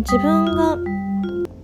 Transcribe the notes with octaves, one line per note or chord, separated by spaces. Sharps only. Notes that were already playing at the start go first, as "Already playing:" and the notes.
G3 D#6
F4
G3
F4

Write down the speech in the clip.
自分が好